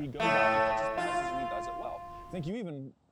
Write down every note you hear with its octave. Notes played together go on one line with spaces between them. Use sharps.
A2 A3
F4